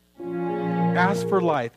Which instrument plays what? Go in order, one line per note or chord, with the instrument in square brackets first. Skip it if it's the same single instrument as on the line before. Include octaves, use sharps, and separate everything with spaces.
[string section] A#2 F3 C#4 [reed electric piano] F4
[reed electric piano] F4
G#4
A#4
A#4
A#4
G#4